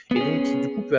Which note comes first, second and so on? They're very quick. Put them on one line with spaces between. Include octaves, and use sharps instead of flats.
B3 G#4 C#4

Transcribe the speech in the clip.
Et donc, qui, du coup, peut